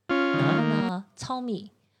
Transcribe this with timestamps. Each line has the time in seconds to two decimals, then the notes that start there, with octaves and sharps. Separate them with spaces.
0.10 C#4 F4
0.34 D#3
0.58 A#3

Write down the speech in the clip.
然啊后呢糙米、